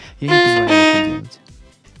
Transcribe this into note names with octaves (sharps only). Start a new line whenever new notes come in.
F4
D#4